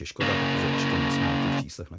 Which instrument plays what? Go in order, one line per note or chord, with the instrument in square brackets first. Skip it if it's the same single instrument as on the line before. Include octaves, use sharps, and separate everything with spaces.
[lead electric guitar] C#3 A#3